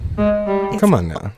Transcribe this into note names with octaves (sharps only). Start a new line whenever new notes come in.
G#3
G3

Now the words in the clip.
It's- Come on now.